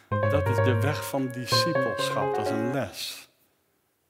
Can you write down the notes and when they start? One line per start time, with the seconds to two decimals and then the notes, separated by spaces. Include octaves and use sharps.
0.11 G#2 C5
0.23 G#2 C#5
0.34 F#2 C#5
0.46 G#2 A#4
0.58 G#2 C#5
1.51 A#2 C5
1.75 C3 C#5
1.98 C#3 C5
2.10 C5
2.22 G#4
2.34 F#4
2.46 C#4